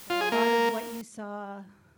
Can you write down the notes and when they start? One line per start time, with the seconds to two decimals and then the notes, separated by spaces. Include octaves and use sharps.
0.10 F4
0.21 G#4
0.32 A#3